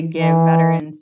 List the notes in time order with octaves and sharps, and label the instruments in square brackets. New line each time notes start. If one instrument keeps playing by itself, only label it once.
[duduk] E3